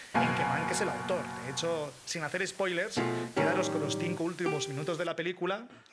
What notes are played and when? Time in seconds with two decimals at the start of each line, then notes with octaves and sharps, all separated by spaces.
0.14 F#1 B2 A#3 G#5
2.97 B2 F3 G#3 A3 F4
3.37 A2 D#3 F#3 G3 C#4
4.46 G4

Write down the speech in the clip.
en que Mank es el autor. De hecho, sin hacer spoilers, quedaros con los cinco últimos minutos de la película